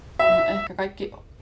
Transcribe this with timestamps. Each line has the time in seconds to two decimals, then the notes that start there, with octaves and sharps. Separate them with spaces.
0.19 E5